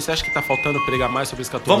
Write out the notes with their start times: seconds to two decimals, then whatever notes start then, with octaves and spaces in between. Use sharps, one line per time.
0.24 C7
0.50 D#7
0.78 C#6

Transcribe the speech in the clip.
Você acha que tá faltando pregar mais sobre escatologia?